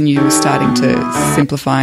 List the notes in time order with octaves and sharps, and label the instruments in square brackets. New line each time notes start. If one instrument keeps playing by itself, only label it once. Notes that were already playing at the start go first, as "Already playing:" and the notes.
[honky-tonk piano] D#3 [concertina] G4 A4 C#5
[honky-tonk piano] B2
[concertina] E4 D#6
[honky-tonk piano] G#1 D2 D3